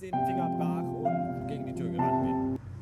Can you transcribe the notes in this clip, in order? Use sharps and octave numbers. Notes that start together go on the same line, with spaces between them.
C3 G5
F3
F3
C3
F3 F5
C3
C3
F3
C3 A5
C3